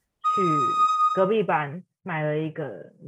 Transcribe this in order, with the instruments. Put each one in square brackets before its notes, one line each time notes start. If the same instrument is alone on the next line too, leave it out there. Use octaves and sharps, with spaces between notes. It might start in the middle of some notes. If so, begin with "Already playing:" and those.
[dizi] D#6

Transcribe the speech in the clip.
去隔壁班买了一个